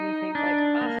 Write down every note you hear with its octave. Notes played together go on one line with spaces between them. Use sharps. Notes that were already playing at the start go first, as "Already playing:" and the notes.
Already playing: D#4
D4
A#3